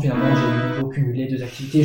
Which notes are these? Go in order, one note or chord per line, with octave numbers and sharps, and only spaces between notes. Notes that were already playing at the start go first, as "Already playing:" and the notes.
B2 A#3 D#4 E4 B4